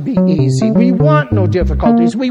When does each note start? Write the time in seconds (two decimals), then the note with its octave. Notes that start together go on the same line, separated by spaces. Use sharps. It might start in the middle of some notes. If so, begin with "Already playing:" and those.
0.17 F#3
0.39 C3
0.62 A3
0.75 F#3
1.00 D3
1.32 G#2
1.61 C2
1.86 A#3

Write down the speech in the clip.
be easy. We want no difficulties. We